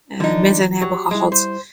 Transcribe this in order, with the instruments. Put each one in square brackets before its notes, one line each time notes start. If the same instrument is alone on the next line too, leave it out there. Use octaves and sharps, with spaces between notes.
[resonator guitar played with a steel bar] D3 D#4 [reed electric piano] E3 F4
[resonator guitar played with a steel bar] F#3 [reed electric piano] F#4 G4
[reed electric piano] G3 E4 [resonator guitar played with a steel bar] G#3
[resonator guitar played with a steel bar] C5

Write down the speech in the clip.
met hen hebben gehad.